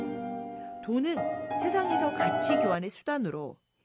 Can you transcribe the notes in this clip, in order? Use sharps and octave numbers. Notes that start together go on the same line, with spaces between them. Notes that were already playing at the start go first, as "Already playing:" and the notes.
Already playing: B2 G3 A#3 D4 F5 G5
D#5 F5
G#5
F5 G5
A5
F#5 G#5
E5 F#5
D#5 F5